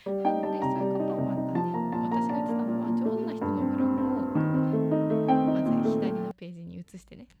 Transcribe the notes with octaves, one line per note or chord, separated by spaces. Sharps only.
G3
D#4 G5
G3 A5
C3 A#5
G3
D#4
C3
D#4
F3 A5
A#3 A#5
A#2 A5
A#3 A#5
D4 A5
A#3
A#2
A#2
A3
A3
G2
C4
C4
C4
C4
D#3
C4
A3
D#4
A3
C4 G5
D#4
A#2
A3
A3